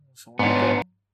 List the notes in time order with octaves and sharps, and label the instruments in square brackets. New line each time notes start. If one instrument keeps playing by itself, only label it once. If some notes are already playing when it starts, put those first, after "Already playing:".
[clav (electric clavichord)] G#2 C#5 [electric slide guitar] B3 D4